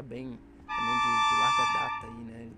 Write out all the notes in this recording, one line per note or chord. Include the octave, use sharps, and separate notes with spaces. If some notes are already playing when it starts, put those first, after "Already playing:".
A5 A#5 D6